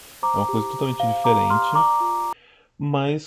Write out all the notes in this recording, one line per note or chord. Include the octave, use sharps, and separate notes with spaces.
C5 A#5 D6
G4
G4
C5 F5
G4 A#5 D6
G4 C6 F6
D5 A#5 D6
F4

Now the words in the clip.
É uma coisa totalmente diferente. Mas